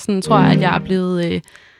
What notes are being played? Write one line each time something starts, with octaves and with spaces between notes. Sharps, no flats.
D#2 D#3 G3 C4 A#4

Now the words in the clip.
sådan, tror, at jeg er blevet, øh,